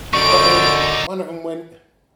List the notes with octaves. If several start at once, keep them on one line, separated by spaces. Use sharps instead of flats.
F#2 D3 D#4 D5 C#6 D7